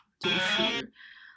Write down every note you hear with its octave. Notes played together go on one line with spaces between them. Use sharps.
F3
F#3
G#3
A3
A#3